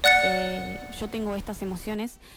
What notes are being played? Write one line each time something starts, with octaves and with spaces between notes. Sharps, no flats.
D5 F#5 F#6 A6 C#7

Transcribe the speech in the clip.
eh, yo tengo estas emociones,